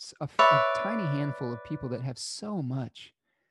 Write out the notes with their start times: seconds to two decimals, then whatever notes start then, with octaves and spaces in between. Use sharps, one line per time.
0.39 B4 C#5 D5 E5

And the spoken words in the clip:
a, a tiny handful of people that have so much.